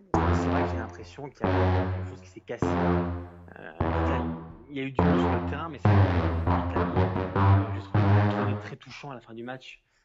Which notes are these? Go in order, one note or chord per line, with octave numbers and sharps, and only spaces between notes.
E2
F2
F#2
F2
E2
F2
G#2
G2
F#2
F2
E2
F2
F2
F#2
F#2
G2
G#2
G2
G#2